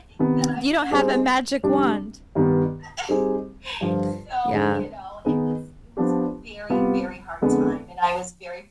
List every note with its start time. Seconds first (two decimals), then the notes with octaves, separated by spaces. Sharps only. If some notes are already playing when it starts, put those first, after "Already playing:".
0.19 C3 D#3 B3
0.91 G3 C4 D#4 G#4 C5
1.63 F2 C3 G3 D4
2.35 G2 D#3 G3 B3
3.09 G3 C4 D#4 G#4
3.81 G2 D3 F3
4.52 F2 D3 G#3 C4
5.25 D#3 B3 D#4 G#4 B4
5.97 F3 B3 D4 G4
6.70 C3 G3 B3 F4
7.41 F2 D3 G#3 B3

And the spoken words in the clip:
that You don't have a magic wand. so Yeah. you know it was it was a very very hard time and i was very